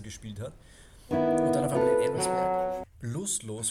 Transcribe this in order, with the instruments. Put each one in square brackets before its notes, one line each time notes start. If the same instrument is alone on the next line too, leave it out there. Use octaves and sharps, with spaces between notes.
[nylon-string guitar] D#3 D4 E4 [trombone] B3
[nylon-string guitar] C4 F4 A4 [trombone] B4
[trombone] F#3